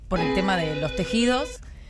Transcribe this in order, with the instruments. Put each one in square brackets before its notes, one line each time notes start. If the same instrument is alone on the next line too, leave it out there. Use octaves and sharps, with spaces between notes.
[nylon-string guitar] C4 G#4 G#5 [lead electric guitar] B4